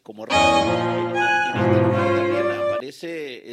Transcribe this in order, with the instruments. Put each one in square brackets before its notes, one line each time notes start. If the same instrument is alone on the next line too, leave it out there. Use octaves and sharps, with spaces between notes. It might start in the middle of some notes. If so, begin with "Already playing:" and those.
[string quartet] E2 C#4 D#5 G#5
A#2 F3
G#5 F#6
G#2 B2 E3 F3
C#4 F4 C5
D5